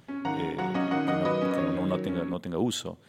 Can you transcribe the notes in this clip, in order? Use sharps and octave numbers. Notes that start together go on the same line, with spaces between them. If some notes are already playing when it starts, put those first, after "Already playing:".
C#4
D#3 F#5 A#5
D#3
F#3 F#5 A#5
C#4 D#5 F#5
D#3 D#5 F#5
D#3 D#5 F#5
F#3 B4 D#5
C#4
D#5
D#3 C#5
D#3
F#3
C#4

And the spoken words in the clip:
eh, que, no, que no, tenga, no tenga uso.